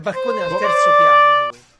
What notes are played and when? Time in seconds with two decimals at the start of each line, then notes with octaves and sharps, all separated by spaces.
0.15 C5
0.40 C5
0.64 D5